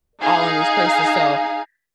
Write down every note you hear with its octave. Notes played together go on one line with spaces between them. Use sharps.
D#4 G#4 F5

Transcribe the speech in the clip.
all in these places. So